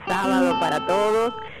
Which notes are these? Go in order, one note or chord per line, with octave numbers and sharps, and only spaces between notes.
G4
C4
A4
A4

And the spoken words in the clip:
sábado para todos